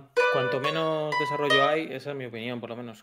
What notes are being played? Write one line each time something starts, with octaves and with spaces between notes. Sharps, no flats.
B4 D5
C#5
B5
D#5